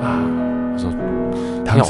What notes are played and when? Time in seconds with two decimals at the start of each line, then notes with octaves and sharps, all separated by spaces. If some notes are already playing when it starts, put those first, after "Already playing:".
Already playing: E2 B2 G#3 B3 D5
0.37 D#5
0.98 E2 B2 F#3 A#3 E5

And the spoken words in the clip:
아, 그래서 그냥